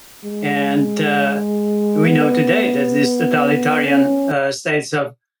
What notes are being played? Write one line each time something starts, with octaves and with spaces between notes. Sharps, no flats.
G#3
B3
C#4